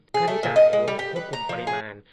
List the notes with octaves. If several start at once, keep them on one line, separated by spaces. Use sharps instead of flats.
G#4
A3
A#2
D#5
G#3
G3
G4
B4
A#5
F3
G#4